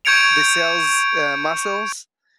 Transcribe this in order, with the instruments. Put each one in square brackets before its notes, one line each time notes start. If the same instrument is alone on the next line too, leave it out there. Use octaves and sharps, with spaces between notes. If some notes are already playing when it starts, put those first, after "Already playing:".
[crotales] C#6 G6 G#6 C#7 D7 F7